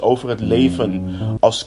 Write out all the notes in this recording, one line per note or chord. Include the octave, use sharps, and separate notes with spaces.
F2
F#2
A2